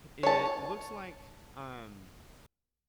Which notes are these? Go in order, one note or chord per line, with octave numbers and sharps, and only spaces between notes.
C#5 A5